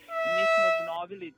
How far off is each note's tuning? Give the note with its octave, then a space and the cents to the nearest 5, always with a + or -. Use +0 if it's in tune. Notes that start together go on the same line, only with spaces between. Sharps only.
E5 -15